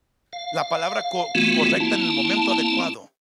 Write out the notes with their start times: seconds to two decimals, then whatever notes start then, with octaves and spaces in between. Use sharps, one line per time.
0.33 F5
1.35 E3 A3 B3 C4 F4 F#4
1.80 A#3 C4 E4 A5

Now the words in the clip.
La palabra correcta en el momento adecuado